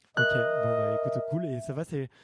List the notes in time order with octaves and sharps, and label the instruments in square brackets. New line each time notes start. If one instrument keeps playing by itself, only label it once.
[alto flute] A#4 [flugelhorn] D#5 [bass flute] E5 [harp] F#6